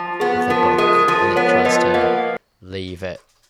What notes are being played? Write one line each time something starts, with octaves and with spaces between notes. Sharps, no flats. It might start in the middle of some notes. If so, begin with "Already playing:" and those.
Already playing: F3
B3 G#4
F3 A#4
G#3 A#4
F3 A#4
B3 A#4 C#5
F3 B4 D#5
A#3 D#5 F#5